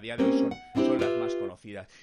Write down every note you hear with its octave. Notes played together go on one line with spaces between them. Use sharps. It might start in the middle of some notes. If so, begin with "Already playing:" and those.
G3 A3 A#3 C4 C#4
F#5
G#3 C4 D4 E4 G4 C5
F4 G4 B4 D5 E5